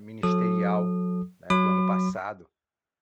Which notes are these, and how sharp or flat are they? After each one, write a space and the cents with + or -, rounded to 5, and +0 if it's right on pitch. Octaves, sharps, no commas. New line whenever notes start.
F#3 -40 A4 -15 D#6 -25
F#3 +0 B5 +20 D6 +45